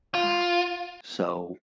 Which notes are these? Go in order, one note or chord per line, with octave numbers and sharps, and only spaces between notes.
F4